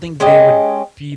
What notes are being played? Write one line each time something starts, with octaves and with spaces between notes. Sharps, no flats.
G#3 C#4 G4 D#5